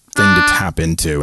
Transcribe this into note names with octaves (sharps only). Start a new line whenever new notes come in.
D4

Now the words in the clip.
thing to tap into.